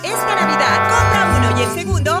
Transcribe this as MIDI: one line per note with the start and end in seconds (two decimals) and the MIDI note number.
0.11 1.70 47
0.11 1.70 55
0.11 1.70 57